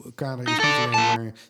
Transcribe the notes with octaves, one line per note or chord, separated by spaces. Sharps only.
D#4
A4 D5
A#3 A5